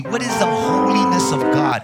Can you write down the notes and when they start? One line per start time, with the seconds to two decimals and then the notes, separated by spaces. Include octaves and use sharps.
0.05 C3
0.29 A3 A#3 G5
0.61 G#2 B3 C4 C5
1.02 A#4
1.18 G4 C#7
1.41 B3 D#4 B4